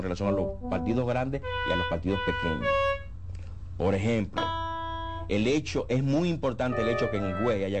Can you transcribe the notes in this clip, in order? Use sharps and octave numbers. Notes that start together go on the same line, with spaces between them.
G3
B3
B4
B4
C#5
E4
F#4 G#4 D5 D#5
G3 E5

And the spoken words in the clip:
relación a los partidos grandes y a los partidos pequeños. Por ejemplo, el hecho, es muy importante el hecho que en Higüey haya